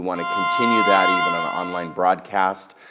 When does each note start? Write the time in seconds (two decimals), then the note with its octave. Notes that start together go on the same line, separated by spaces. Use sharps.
0.19 F5 C6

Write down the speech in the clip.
want to continue that even on an online broadcast.